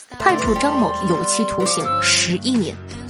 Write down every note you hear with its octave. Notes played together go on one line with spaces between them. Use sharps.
A3 C6
D3
E3
F3
G3
E3
F3 D6
E6
F6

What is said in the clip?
判处张某有期徒刑十一年，